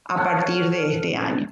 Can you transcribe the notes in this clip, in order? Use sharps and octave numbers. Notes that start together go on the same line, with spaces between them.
A4 C#5 F#5 F6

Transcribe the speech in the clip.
a partir de este año.